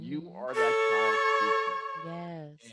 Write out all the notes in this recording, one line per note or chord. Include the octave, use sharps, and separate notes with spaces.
A4 C#5